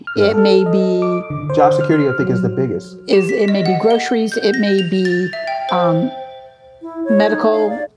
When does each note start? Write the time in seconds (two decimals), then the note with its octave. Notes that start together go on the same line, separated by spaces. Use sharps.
0.07 F6
0.34 A4
0.66 D#5
1.02 D6
1.30 D3
1.50 C5
1.81 F6
2.20 F#3
3.13 G4
3.29 B6
3.48 D#5
3.66 F#5
3.90 G7
4.32 G6
4.54 A#6
4.79 F7
5.05 A6
5.33 E5
5.47 G5
5.69 C5
6.82 E4
7.05 C#5
7.28 D#4
7.51 F5
7.69 D5